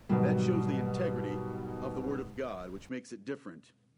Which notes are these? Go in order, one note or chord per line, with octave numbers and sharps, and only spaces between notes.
G#2 B2 D#3 F#3 G3